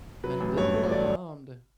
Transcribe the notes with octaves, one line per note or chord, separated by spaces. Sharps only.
F#3 B4
A1
G2 C#5
A3
F#3 D5